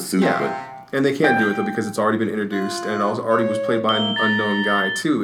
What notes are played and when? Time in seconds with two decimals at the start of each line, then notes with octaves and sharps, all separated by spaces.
0.22 C3 C4 E5 F5
1.24 G5
2.51 F4 F#6
3.30 C#5
3.89 A#3 E5 G7
4.16 A#5 A6